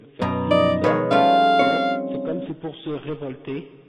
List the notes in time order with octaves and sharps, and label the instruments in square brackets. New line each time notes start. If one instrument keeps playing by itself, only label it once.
[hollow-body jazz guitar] F#2 [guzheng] B2 A#5
[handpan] F3 D#4 D#5 [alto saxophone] D5
[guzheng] B2 G#3 [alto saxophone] D#3 [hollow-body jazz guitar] B4 C#5
[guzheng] G3 A3 F4 [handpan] C#4 [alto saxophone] F5
[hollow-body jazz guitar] C4 C#5